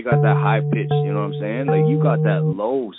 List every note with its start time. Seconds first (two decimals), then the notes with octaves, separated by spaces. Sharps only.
0.12 D3
0.91 D3
1.68 D#3